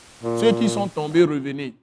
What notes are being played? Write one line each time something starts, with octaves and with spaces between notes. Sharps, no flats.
A#2